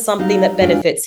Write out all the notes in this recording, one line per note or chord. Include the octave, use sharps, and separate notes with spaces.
F#3 G3 D#4 G4 F5
G#3 D4 F4 F#4 G#4 G5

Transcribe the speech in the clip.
something that benefits